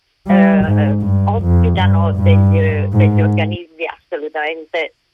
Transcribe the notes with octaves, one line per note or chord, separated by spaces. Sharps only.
G3
G#2
G2
F2
G2
G2
G#2